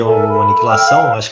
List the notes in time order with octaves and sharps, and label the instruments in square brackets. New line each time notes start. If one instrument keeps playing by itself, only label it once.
[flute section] A4 A#4 E5 G#5
B5
E5 G5 E6 F6
F5
B4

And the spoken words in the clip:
o Aniquilação, acho